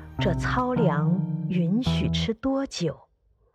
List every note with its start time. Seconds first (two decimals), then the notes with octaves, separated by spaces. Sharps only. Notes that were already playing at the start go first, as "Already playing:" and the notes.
0.19 A#1 C3
0.76 D3 D#3 F3
1.86 E2 E3